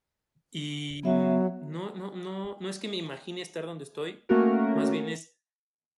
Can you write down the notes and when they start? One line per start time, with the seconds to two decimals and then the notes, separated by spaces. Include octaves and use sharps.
1.03 F#3 B3 E5
4.29 A3 A#3 C#4 F#4 A#4